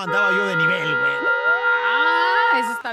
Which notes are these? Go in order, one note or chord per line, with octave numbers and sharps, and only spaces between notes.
G#4 B4 A#5 F6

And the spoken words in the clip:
andaba yo de nivel, güera. Ah, eso está